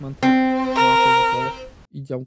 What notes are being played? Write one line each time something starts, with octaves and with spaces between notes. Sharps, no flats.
C4
A#4